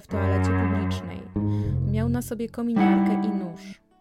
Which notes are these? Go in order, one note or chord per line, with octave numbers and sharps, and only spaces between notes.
F#2
G#2
F1
G3 D#4 E4 F#5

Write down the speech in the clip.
w toalecie publicznej. Miał na sobie kominiarkę i nóż.